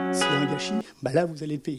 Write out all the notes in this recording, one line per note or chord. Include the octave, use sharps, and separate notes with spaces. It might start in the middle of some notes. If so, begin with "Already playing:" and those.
Already playing: F#3 C#4
G#4 B4